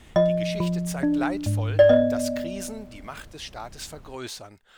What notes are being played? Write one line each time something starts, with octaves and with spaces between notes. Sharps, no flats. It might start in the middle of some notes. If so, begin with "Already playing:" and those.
F3 D#5
F3
D4
G#2
D5
B3 D#5